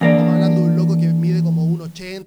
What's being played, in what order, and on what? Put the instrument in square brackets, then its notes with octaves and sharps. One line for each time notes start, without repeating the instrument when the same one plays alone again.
[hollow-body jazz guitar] E2 A#3 D4